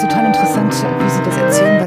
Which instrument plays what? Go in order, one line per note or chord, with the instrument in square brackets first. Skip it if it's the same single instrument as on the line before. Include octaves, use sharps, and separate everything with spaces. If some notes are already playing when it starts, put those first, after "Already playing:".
Already playing: [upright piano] D#3 [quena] G5
[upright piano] D4
B3
D#3
C3
C3
B3
C3
D#3
G3
[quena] C5
[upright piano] D#3
[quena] D5
D#5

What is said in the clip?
total interessant, wie Sie das erzählen, weil